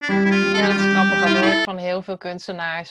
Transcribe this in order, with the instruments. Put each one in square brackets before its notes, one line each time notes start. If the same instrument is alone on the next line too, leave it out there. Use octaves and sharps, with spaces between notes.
[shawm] D4
[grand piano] G3 [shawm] E4
[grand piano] G3 [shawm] E4
[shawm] F4
[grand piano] G3
[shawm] A4
[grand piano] G3 [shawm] G4
[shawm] F4
[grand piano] G3 [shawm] G4
[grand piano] G3
G3
[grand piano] E4 [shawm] F4
[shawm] G4
[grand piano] E4 [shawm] A4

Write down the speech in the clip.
ja, dat is grappig. Dat hoor ik van heel veel kunstenaars.